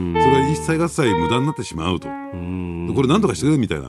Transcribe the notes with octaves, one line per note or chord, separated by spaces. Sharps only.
A4
A#4
C#4